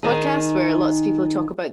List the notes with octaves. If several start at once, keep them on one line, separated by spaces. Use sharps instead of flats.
D#3 G#4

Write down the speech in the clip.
podcast, where lots of people talk about